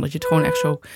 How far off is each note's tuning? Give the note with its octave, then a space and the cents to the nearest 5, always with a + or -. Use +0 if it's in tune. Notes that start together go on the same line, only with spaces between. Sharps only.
B4 +10